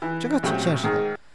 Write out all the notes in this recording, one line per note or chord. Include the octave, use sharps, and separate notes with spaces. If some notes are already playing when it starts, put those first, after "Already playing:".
E3
A#1 F#2 C3 A3 G5
G#2 D#3 G#4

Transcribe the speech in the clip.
这个挺现实的。